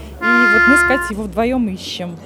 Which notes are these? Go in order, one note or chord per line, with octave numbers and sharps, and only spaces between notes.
F4